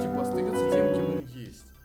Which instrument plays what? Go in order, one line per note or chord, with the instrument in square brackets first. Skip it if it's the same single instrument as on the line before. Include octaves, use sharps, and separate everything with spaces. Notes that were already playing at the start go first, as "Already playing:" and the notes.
Already playing: [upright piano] G2 B3
B3
F#3
F#2 B4
D3 C#5
F#2